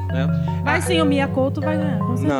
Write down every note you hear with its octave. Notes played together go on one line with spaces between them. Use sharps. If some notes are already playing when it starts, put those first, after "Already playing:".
Already playing: F#2
E3
C#3
F#2
F#2
F#3 B4
D#3
G#2
G#2
F#3 C5
D#3
G#2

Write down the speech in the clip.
né? Vai sim, o Mia Couto vai ganhar, com certeza.